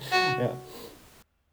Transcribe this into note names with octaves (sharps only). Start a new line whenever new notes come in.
F#4